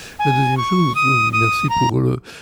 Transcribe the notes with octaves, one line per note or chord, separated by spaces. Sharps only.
G#5
C#6
D#6
D#6
A#5